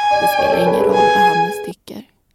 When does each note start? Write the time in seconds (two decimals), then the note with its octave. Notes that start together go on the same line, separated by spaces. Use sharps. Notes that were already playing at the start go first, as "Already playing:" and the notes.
Already playing: G#5
0.11 D5
0.39 C#5
0.52 A4
0.66 B4
0.80 G#4
0.94 G#4 G#5